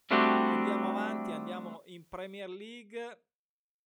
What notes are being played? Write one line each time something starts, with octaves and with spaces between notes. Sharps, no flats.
G3 A3 C4 D4 F#4 G4